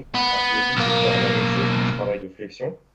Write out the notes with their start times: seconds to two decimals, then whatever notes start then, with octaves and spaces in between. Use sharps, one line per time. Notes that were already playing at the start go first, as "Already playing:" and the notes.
0.15 B3
0.77 B1 A#3